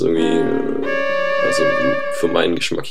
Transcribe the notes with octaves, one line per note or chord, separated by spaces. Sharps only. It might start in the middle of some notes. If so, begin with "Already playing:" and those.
A#3 C#4
C#5 D5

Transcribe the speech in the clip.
irgendwie, äh, also für meinen Geschmack